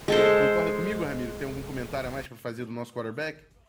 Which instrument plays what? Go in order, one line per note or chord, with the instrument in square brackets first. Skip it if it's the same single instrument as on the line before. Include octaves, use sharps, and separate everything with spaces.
[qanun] G#3 A4 C5